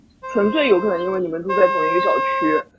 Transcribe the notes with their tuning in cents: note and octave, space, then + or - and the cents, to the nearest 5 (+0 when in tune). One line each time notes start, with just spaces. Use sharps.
C5 +0
C5 +40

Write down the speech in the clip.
纯粹有可能因为你们住在同一个小区，